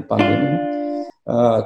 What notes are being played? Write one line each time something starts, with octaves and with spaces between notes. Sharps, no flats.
D4 F4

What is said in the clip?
pandemie. Eh,